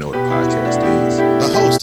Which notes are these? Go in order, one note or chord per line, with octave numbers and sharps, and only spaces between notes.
B2 G4 B4
E4
F#4
A3 E4
D4 F#4
B2 E4 G4
A3 E4 G4
B2 E4 G4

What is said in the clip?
know what a podcast is. The host